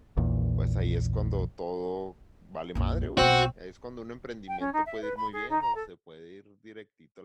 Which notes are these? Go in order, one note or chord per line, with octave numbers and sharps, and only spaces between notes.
A#1 E2 A#2
A#1 F2
B1 C4 F4 F#4
G5
C#4
D#4
E5
B4
B5
G#4
D#4
A#5
A4